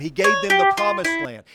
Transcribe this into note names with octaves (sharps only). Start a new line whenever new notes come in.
C#5
G4
F4
E4